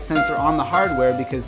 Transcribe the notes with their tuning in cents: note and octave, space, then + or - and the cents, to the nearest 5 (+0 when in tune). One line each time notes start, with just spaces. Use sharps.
F5 +0
F5 -5